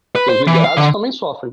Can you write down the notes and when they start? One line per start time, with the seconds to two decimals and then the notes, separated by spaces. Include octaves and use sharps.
0.15 B4
0.29 C5
0.47 E3
0.64 F5
0.77 D3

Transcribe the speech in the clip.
seus liderados também sofrem.